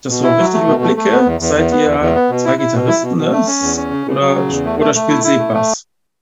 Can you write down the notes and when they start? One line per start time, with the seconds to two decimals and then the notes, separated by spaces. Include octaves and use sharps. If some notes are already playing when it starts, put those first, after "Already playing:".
0.09 B2
0.23 E4
0.38 F#3
0.53 A3
0.67 B2
0.82 A3
0.97 A3
1.12 B3
1.26 E2
1.40 E2
1.56 E2
1.71 B3
1.86 E2
2.00 E2
2.15 B3
2.30 B2
2.45 E4
2.59 E4
2.74 B2
2.88 E4
3.02 B2
3.17 B2
3.32 A3
3.47 C#4
3.62 E2
3.77 C#4
3.91 C#3
4.06 C#3
4.21 F#3
4.36 C#3
4.50 E2
4.65 A3
4.80 A3
4.94 A3
5.09 E4
5.24 E4
5.38 A3
5.53 A3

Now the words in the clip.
das so richtig überblicke, seid ihr zwei Gitarristen, ne? Oder, oder spielt Seb Bass?